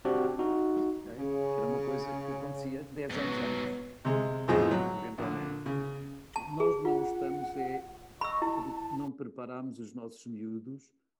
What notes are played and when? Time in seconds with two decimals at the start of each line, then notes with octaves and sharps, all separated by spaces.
0.05 C4 D4 F#4 G4
0.39 D#4 F#4
1.17 C#3 C#4
3.10 G#2 F#3 B3
4.05 C3 G#3
4.48 B1 F2 A2 F3 G#4 D#5
4.71 F#3
5.18 A#1 D3
5.66 C#3
6.36 A5
6.60 G#4
6.85 F4 F#5
8.21 D#5 B5 C#6 E6
8.42 E4 A5